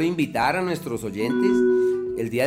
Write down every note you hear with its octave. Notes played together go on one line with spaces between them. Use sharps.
B3
F#4
B3
F#4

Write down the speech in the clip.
invitar a nuestros oyentes el día